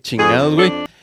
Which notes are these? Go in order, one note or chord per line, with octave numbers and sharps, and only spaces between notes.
F2 G#4
F2
D4 A4